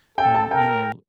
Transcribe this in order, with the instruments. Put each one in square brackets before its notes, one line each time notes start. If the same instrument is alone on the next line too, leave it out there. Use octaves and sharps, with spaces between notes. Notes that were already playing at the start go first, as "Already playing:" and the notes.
[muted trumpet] A4 [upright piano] G5
[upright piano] A5
[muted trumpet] A#4 [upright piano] G5